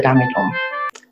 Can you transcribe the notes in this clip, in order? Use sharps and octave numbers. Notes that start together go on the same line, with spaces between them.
A5
A5
C5
D5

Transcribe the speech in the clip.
damit um?